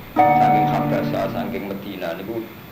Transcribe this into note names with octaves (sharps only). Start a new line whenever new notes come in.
A#2 D3 B3 D#4 D5 F#5